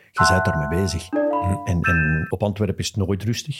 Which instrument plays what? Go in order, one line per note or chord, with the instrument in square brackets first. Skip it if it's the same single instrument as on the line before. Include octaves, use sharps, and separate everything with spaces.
[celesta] E5 F#5 A5 C6 E6 F#6
D4 E4 A4 D5
F5 B5
E6 G6 A6 D#7 E7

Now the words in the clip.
Je bent daarmee bezig. En, en op Antwerpen is het nooit rustig.